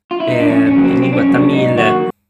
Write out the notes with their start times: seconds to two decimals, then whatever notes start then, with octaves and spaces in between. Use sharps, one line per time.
0.11 F4
0.20 E4
0.30 D#4
0.40 D4
0.49 F2 C#4
0.67 C#4
0.75 C#3 F#3 A#3
0.84 C4
1.02 F2 C4
1.13 D4
1.18 C#4
1.27 C#3 F#3 A#3
1.36 D4
1.52 G#2 D#4
1.78 D#3 F#3 A#3 F#4